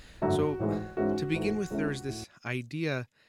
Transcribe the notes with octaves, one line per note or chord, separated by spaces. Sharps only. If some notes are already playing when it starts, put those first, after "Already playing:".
G#1 F#2 D3 A3 E4 F#4
A1 G#2 E3 G#3
G#2 E3 G#3 C#4 E4 F#4
G#2 E3 A3
C#2 C#3 G#3 C#4 E4
A2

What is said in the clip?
So, to begin with, there's this idea